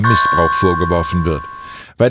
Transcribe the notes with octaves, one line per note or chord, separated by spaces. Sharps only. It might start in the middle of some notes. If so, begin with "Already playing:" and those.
C6 C#6 F#6 G6 A6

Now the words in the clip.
Missbrauch vorgeworfen wird. Weil